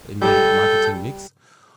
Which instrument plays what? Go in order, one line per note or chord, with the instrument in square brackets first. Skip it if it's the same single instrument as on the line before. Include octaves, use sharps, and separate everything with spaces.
[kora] G3 [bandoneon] A4 G6